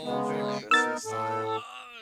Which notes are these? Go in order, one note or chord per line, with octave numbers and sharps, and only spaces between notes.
C#3 G#3 B3
B3 D#4 A#4 E6 A6
A2 A4